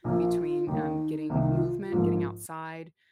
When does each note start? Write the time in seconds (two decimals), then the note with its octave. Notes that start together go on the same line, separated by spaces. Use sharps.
0.04 A#1 A#2 A#3 F4
0.67 D#2 D#3 A#3 D#4
1.29 C2 C3 D#3 A#3 C4
1.40 D#4
1.51 F4
1.61 F4
1.82 F4
1.92 A#1 G#2 F3 A#3